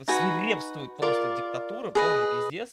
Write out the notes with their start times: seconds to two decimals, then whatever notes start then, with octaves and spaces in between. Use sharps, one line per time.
0.08 D#4 F#4 B4 G#5 A#5
1.02 F4 A#4 D5
1.95 G#4 B4 D#5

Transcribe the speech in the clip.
свирепствует просто диктатура, полный пиздец,